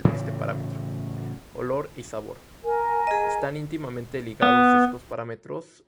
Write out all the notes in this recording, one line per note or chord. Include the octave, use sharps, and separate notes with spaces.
A2 C#3 E3 G3
A#4 G#5
G#4 D#5
B3